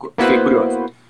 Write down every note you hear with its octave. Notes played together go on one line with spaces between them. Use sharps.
A#3 B3 E4 F#4 B4 C5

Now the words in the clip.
fiquei curioso.